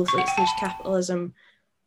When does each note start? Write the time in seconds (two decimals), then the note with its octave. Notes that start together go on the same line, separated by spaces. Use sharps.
0.08 C#6
0.18 F#5
0.28 G5
0.38 A5
0.47 B5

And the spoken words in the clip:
of late stage capitalism